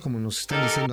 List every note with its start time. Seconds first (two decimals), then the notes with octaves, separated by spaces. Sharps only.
0.50 D#4 G4 A4 A#4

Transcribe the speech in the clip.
como nos están diciendo